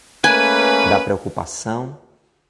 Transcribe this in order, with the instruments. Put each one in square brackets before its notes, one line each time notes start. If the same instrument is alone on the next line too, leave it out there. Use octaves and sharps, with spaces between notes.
[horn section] A3 A#3 C#4 [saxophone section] B4 [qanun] G#5